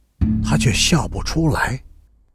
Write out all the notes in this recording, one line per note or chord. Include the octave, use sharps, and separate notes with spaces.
D1 D4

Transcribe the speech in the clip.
他却笑不出来。